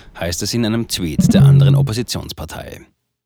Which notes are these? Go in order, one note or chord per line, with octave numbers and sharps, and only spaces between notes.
G3
E3
A#3
G3
C#3